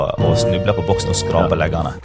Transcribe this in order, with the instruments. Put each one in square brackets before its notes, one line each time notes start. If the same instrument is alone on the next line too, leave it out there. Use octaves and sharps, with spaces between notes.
[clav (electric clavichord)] G#1 A#2 F#4 [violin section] A#4 [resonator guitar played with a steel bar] D5 A#5
[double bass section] F#1 D2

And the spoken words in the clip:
å snuble på boksen og skrape leggene.